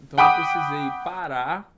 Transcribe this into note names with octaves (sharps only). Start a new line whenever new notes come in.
F#5 G5 B5 D6 D#6